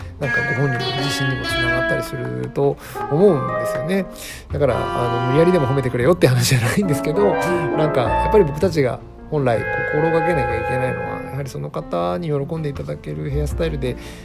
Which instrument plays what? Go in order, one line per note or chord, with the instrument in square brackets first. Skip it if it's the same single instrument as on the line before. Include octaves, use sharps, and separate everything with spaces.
[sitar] A#3
F#4
C#4
E4
[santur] G4 G#4
C5 D6
D#5
[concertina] F4 G4 B5
[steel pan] C#4 E5
B4 D#5 F5 A#5
D5 G5 B5
F4
D4 D#4 G#4 C5 D#5 E5
C#5 D#5 A5
[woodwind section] A4 B4 C5 G#5